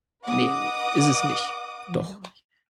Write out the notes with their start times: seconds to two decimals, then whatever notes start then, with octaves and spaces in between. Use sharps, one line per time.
0.23 B4 D#5 F#5 D6 D#6